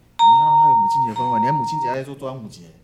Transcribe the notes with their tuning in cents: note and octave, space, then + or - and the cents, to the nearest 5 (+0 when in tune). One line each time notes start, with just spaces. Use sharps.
A#5 -15
A#5 -10